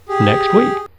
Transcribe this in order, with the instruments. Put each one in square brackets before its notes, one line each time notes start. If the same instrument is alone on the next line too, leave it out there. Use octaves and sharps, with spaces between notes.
[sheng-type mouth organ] G4 G#4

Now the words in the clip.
next week.